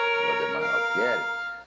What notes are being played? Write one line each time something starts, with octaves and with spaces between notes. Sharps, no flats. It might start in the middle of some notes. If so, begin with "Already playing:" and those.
Already playing: A#4 C#5
F5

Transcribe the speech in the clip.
o Ademar Lauquieri,